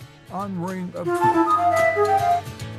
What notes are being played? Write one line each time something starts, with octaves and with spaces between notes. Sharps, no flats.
F4
A5
E4
D#6
F5
E5
G#4
G5
F5